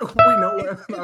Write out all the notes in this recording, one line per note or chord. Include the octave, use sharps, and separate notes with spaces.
E5